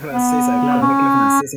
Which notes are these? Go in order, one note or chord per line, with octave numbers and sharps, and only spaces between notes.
B3
C#4